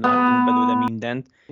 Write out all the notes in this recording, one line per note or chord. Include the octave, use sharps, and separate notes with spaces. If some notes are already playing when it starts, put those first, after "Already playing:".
B3